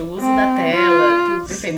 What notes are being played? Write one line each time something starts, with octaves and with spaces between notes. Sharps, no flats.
C4
F4